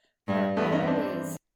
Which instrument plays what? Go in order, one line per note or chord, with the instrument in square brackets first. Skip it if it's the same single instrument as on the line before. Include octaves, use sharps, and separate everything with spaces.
[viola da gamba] G2 G3
[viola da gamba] E2 E3 [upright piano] A3 B3
[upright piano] C#4 D#4
C4 D4